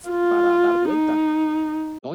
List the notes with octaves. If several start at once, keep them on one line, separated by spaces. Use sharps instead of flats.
F4
D#4